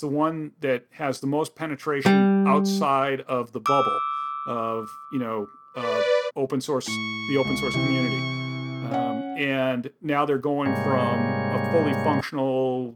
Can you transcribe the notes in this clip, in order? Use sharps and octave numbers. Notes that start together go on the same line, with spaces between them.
G3
D6 E6
B4 D5
A2 C#6
C#2
C3 E3 C4
C#4 F#5
G#2 C3 G3 G#3 A#3 C#5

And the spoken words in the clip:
the one that has the most penetration outside of the bubble of you know uh, open source the open source community. Um, and now they're going from a fully functional